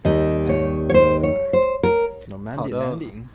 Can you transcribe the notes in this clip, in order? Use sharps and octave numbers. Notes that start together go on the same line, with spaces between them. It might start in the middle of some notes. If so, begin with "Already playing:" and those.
D#2 D#3 G3 D#5
C#5
C#5
C5
C#5
C5
A#4